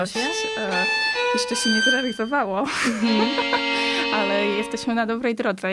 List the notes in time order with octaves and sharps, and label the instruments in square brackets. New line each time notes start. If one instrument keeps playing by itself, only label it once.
[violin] A4
A5
B4
G6
[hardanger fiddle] A#3 C#4